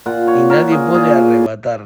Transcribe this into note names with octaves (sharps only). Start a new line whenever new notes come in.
A#2 F#5
C#5
A#2 A#4
G#4
A#2 G#4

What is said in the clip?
y nadie puede arrebatar